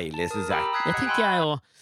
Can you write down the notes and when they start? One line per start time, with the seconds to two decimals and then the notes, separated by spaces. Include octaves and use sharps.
0.14 A5
0.30 A#4 D#6
0.50 G4 G5 A#5 B5 E6
0.73 D#6 E6 F#6 G#6 B6 C7
0.94 D#5 F#5 F#6 G#6
1.07 G5 G#5 B5 C6 E6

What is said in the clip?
deilig, syns jeg. Jeg tenker jeg òg.